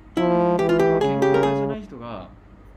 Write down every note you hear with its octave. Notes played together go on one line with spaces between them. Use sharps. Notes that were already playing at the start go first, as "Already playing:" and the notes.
F3 E4
E3 G4
F4
G4
C#3 G#4
G4
A#4
G#4